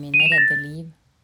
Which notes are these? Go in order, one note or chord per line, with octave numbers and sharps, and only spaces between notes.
D#7
F7
E7
A#6
A6